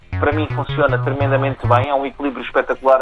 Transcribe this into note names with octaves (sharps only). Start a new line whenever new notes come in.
F#2
G#2
B2
C#3
B2
A2
B2
A2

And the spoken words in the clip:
Para mim funciona tremendamente bem, é um equilíbrio espetacular.